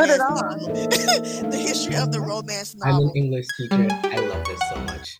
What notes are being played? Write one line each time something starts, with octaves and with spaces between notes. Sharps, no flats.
D4
E3 A3 D#4 E4 D5 D#5
A#3 A4 A#4 C5 E5
A3 D4 D#4 A4 F5
D3
G#6
G3
G#5
G4
B4
E2
C#6
F#5
C2
G#6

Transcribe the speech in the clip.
put it on. the history of the romance novel. I'm an English teacher. I love this so much.